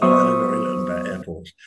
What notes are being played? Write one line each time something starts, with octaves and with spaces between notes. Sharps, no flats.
F#3 B3 C5 E5 C#6 D#6